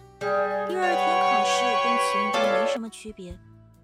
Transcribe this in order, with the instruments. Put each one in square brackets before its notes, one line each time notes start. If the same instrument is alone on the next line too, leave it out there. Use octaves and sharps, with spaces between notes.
[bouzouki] G3 [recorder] G#4
[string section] B4 G5 C#6 [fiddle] C#5 [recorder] F#5
[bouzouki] F4 A4 D5 [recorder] C#5